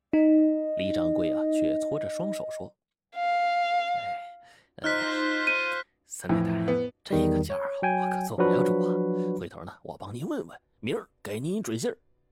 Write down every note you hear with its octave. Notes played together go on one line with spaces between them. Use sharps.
D#4 D#5
F5
D#4 F4 C5 F6 F#6 B6
D#7
F2 A2 E3
B3
E2 D#3 G3
C#5
F#3 G5 G#5
F3 F#3 D4 F#4 B4